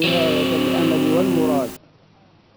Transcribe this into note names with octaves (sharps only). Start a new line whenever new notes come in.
F#3 C4